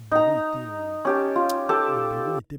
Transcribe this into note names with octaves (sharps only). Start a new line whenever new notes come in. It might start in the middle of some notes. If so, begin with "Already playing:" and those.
D#4 A#5
C#4 G4 A5
F4
G4 A4 A5